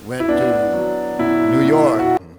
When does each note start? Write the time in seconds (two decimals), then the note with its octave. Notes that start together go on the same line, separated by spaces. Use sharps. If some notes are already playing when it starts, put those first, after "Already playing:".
0.20 E4
0.28 B3 D4
0.74 F#3
1.19 B2 E4
1.65 B2
1.99 F#4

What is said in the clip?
went to New York, and